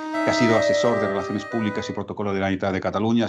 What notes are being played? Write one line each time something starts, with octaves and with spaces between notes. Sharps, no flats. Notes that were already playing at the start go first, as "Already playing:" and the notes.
Already playing: D#4
C#4 E5
D4 D#5
G4
D#5
B4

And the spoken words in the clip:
que ha sido asesor de Relaciones Públicas y Protocolo de la Unidad de Cataluña, ha